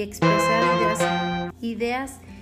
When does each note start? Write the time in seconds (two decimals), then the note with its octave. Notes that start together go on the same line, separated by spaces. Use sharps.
0.22 E3 C5
0.62 F3
1.00 F3 G5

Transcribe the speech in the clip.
expresar ideas, ideas